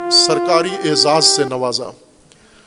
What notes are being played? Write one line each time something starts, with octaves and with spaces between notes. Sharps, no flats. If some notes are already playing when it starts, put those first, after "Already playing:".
Already playing: F4
G4
G4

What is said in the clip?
سرکاری اعزاز سے نوازا۔